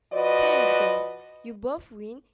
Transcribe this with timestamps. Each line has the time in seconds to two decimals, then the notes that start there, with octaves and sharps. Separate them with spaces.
0.13 F3 F#4 B4 D5 D#5